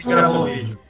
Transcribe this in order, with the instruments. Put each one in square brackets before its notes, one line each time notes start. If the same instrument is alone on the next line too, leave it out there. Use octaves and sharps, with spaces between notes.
[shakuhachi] B3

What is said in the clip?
gente gravou o vídeo?